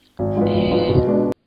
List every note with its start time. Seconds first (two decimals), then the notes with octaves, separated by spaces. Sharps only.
0.19 G#1
0.37 G#2 F3 B3
0.54 G#1
0.72 G#2 F3 B3
0.89 B2
1.07 G#3 B3 D4